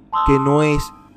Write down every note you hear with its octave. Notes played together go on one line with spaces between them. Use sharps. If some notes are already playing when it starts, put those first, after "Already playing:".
A5 C6 D#6 E6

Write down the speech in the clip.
que no es